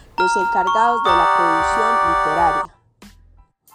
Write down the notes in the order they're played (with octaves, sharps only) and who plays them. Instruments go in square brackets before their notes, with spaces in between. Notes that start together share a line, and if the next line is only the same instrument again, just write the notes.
[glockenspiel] A#5 F6
C#6
[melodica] G4 D5 F#5 [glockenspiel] A#5 D#6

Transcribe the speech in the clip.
los encargados de la producción literaria.